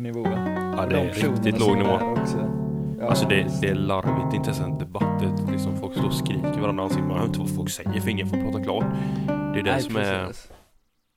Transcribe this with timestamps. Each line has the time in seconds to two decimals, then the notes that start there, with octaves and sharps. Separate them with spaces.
0.25 F#2 F#3 G4
0.36 F#4
0.46 D#4
0.56 F#4
0.73 D#4
1.21 A2 G3
1.69 A#3
1.84 A#3
2.00 A#3
2.16 D2 C3 F#3 A3
3.10 D2 C3 F#3
4.05 D2 C3 D#3
5.01 G2 D#3 G3 A#3
5.48 C4
5.96 D2 C3 D#3 F#3
6.44 D4
6.90 F#2 D3 F#3 C4
7.86 G2 F#3
8.33 C4
8.80 D2 C3 G3
9.28 D4